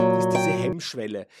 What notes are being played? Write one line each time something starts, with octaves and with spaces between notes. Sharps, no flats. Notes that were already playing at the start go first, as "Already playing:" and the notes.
Already playing: A#2 F#3
G5